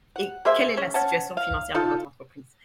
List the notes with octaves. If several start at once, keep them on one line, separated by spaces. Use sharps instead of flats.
F#5
A#3 G#4 C5 E5
C#4
C#4 F#5 A5
F5
D#4 F4 A4 A5